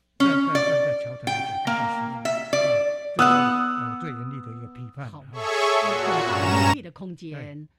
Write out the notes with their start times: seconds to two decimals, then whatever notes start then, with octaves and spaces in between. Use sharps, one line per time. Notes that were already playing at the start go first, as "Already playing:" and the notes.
0.20 C#4
0.55 D5
1.27 G5
1.67 A#3
2.25 E5
2.53 D5
3.19 B3 F#5 D#6 E6 F#6
5.32 G#4 A4 C#5 E5 C#6
5.82 A#2 F#4
6.25 G2 C#4 A#5 E7